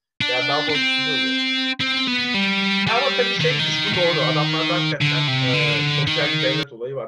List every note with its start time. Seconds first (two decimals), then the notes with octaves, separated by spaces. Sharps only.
0.21 D4
0.70 D4
0.75 C4
1.81 C4
2.08 B3
2.34 G3
2.88 G3
3.41 D#3
3.50 D3
3.59 D#3
3.94 D#3
5.01 D3
5.28 C3
5.54 D3
6.07 D#3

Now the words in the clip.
Veya daha korkutucu oluyor. Ama tabii şey kısmı doğru. Adamlarda hakikaten e, sosyal bir devlet olayı var.